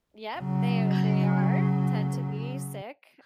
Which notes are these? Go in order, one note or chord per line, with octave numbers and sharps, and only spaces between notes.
C#3 F#3